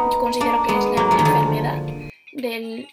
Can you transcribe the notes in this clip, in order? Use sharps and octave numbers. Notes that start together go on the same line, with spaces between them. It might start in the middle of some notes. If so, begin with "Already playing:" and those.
Already playing: B3 D#4
A#3 D4
G#3 B3
F#3 A#3
F3 G#3
D#3
D3 F3